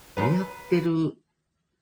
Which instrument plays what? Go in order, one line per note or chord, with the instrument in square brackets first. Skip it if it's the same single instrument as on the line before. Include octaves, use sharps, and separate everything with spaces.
[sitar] F#2 [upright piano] B4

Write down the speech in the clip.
見合ってる